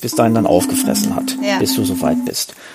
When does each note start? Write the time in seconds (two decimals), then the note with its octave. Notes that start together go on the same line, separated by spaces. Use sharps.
0.13 D#4
0.36 D4
0.60 C4
0.84 G#3
1.06 C4
1.38 C4
1.69 C4
2.00 B3